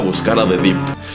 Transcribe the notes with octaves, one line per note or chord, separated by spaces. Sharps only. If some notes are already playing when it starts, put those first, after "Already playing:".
Already playing: D3
F2
F3
C#3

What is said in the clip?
buscar a The Deep,